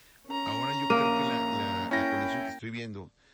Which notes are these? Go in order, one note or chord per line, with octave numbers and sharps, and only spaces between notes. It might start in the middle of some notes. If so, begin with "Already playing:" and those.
C#4 A#5
A#1 A#3 D#7
C#4 E4 G5 A#6